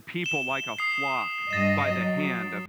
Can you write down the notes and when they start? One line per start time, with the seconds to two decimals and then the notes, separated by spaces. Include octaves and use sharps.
0.24 E7 G7
0.79 D#6 C7
1.50 G2 D#5 A6 E7
1.87 F#3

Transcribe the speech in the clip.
people like a flock by the hand of